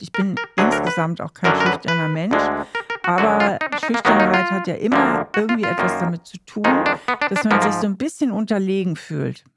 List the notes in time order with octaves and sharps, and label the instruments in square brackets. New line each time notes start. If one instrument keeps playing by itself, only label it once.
[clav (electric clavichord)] A#4
A#4
D2 D3 F#3 G#4
A#4
B4
F#2 D3 F#3 A#4
A#4
B4
B4
D2 D3 G#3
A#4
A#4
F#4
F#2 D3 F#3 F#4
F4
D#4
D4
D#4
A#3
D#2 D#3 F#3 A#3 B3
D#4
F4
D2 D3 F3 A#3
F#4
F4
F4
F#2 D#3 A#3
F2 D#3 G#3 D#4
D4
B3
D4
D4
G#2 F3 A#3 B3
A#3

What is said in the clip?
Ich bin insgesamt auch kein schüchterner Mensch. Aber Schüchternheit hat ja immer irgendwie etwas damit zu tun, dass man sich so ein bisschen unterlegen fühlt.